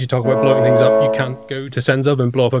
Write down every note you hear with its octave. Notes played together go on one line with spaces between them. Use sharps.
A2 C#3 A3